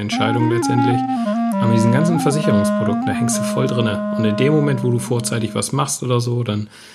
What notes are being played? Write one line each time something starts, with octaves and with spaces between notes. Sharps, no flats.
A#3
C4
C#4
D#4
F4
C#4
C#4
C4
C4
A#3
G#3
A#3
G3
G#3
A#3
C#4
C4
G#3
G#3
A#3
C4
A#3
G#3
G3
A#3
G#3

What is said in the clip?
Entscheidung letztendlich. Aber mit diesen ganzen Versicherungsprodukten, da hängst du voll drinne. Und in dem Moment, wo du vorzeitig was machst oder so, dann